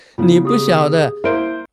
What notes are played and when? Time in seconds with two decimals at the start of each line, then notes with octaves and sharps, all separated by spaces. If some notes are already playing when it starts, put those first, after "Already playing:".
0.18 C#3 B3 E4 F4
0.45 G4 G#4 D#6
1.24 A#3 E4 C5 E5 D7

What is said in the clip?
你不晓得，